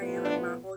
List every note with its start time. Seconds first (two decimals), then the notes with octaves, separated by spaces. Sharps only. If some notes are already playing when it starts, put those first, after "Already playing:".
Already playing: A2 F3 B3
0.25 D4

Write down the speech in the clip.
I am of my whole